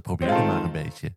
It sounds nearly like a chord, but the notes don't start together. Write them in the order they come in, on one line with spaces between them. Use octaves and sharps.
C4 G#3 F4 A4 D#3